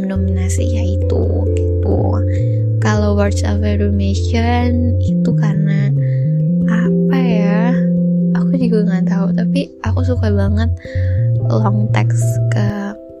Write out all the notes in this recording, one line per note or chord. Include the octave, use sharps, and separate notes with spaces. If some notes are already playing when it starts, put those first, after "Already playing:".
F2
A2
F#2
A#2
A2
F2
F#2
F3
D#3
D#3
C#3
C3
D#3
F3
F3
F#2
F#2
F2
F#2
A#2
A#2
A#2
A#2